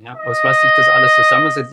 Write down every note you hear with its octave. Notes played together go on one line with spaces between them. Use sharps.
D#5